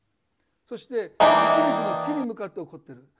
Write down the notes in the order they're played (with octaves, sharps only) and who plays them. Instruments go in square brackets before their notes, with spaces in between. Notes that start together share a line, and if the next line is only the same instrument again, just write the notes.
[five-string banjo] D#3 E3 A#3 D4 D#4